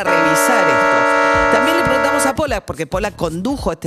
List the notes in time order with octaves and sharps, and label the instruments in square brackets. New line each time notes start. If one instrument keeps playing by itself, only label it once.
[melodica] D4 A#4 C#5 E5